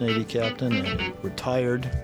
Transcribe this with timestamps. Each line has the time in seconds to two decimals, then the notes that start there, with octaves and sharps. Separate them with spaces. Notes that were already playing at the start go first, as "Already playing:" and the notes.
0.09 A3
0.43 B3
0.72 C4
0.86 A3
1.00 F#3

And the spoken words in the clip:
Navy captain and a retired